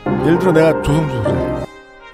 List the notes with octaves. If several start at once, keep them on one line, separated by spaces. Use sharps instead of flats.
D2 C3 G3 F4
G4
A#4
A#4
C5
D2 C3 F3 D5
D#5